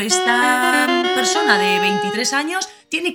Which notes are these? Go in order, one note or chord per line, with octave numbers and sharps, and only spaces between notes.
F#4
D4
F4
D4
F4
F#4
G#4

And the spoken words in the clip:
esta persona de 23 años tiene